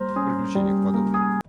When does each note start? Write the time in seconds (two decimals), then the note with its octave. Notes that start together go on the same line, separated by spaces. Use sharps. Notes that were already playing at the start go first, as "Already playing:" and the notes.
Already playing: G3 A#3 A#4 C5
0.16 C#4 G#4
0.55 G3
0.94 A#3 A#4
1.14 G#4